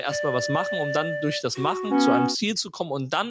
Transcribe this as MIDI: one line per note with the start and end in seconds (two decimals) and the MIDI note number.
0.10 1.37 74
1.56 2.31 66
1.91 2.27 59
1.91 2.27 61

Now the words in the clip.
erstmal was machen, um dann durch das Machen zu einem Ziel zu kommen und dann